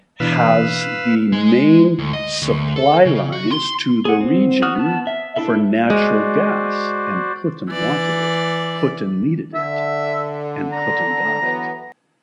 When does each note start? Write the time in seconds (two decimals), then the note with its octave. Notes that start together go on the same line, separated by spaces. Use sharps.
0.20 B2 E3 D4 B4 F5 E6
1.32 G#3
1.99 D2
2.13 D#5
2.42 D2
2.76 A4
3.05 C#3
3.32 F#4
3.51 C6
4.05 G#4 F#5
4.21 C4
4.62 F#4 D#6 F6
4.75 B3 A5
5.07 E5
5.36 D4 E4 A4 E5
5.90 G#3 F#4 C5 D5
7.69 E3 D5
9.54 D3 E5
10.73 A#5
11.41 E3 F#3 B3